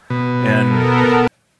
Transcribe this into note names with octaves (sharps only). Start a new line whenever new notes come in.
B2
B3 A4 A#4